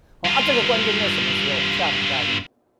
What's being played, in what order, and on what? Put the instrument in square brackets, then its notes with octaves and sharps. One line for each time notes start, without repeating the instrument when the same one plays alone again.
[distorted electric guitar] G2 F4